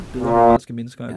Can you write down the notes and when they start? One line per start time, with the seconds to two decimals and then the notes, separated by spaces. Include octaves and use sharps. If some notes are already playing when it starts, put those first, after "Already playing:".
0.19 A#2